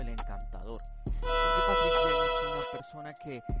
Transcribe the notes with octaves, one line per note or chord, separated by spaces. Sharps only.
B4 E5